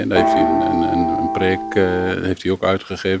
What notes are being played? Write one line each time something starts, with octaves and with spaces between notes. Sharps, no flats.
A3 E4 G4